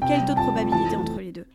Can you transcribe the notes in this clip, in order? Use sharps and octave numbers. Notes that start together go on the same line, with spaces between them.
C3 G5
G3
F2 A5
F2
E3 A5
A3